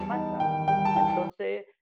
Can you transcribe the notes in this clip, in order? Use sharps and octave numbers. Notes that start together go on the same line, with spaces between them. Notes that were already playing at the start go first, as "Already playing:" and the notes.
Already playing: E2 G3 A5
D#4
D#3 G5
G3 G5
A5
E3 G5